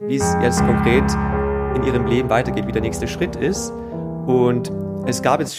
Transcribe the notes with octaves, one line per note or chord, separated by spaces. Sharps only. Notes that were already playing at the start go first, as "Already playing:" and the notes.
Already playing: G#3
F2
C#2
C#2
C#3
G4
C3
C2
E2
A#3
A#3
E3
G3
G2
C4